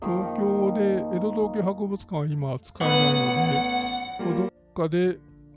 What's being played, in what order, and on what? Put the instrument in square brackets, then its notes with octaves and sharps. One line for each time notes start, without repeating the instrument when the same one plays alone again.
[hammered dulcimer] D#3 F3 A#3 D#4
[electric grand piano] A1 B3 B4 [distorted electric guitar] F#5
[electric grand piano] G3 A#3 F4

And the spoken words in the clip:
東京で、江戸東京博物館は今使えないので、まあ、どっかで、